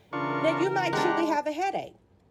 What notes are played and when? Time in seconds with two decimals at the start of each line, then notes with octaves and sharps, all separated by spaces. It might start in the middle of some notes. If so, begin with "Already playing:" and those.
0.13 C#3 E3 D4 F4 A#4 C#6
0.93 G#3 D4 G4 F#5 A#5